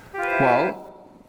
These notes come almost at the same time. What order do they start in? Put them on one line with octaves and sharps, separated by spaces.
G4 F4 B4 C5 E4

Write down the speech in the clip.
Well,